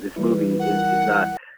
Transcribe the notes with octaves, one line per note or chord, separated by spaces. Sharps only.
E3 G3 E4 B4
A#4 F#5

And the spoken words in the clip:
This movie is is not.